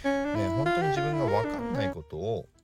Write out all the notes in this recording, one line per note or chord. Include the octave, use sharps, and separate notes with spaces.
C#4
D4
E4
F4
G4
F4
E4
A#4
D4
A#3
C#4